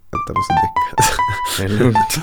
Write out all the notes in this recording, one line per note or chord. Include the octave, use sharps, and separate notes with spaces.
D6
C6
G5
A5
B5
A5
B5
A5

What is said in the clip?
vänta jag måste dricka. Det är lugnt.